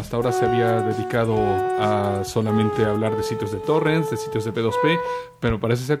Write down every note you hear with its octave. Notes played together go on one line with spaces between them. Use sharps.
F#4
F#4
G#4
A4
A4
B4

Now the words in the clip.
hasta ahora se había dedicado a solamente hablar de sitios de torrents, de sitios de P2P, pero parece ser